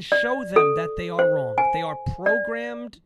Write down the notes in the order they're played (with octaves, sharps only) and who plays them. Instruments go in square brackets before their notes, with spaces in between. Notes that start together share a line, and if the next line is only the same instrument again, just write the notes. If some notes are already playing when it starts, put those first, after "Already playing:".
[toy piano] D5
A4
C5
G#5
D5